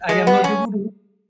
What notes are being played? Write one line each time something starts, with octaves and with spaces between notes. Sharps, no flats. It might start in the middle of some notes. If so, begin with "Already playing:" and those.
G#3
B3
C#4